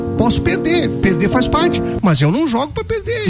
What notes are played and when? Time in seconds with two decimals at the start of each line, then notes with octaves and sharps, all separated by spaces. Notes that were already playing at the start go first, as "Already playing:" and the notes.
Already playing: C#3 F3 A#3
0.17 C#3
0.46 F3 A#3
0.74 C#3
1.03 F3 A#3
1.31 C#3 E5
1.61 F3 A#3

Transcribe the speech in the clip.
Posso perder, perder faz parte, mas eu não jogo para perder.